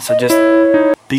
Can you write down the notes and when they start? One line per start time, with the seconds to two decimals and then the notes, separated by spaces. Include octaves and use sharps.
0.09 D#5
0.21 B4
0.30 E4 C#5
0.74 D#4